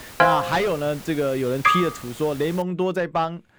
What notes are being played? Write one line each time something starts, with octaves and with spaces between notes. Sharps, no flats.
C5 F5 G#5 C6 F6 G#6
D6 D#6 G#6 C7 D7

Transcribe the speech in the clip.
那还有呢，这个有人 P 的图说雷蒙多在帮。